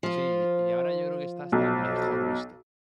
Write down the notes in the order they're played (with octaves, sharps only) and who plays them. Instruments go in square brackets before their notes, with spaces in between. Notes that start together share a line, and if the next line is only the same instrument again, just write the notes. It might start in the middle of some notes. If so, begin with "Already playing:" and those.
[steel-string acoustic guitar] F3 F4
[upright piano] B1